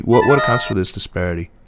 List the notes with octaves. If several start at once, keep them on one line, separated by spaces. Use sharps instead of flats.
B5
A5
F5
D#5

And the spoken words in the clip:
What, what accounts for this disparity?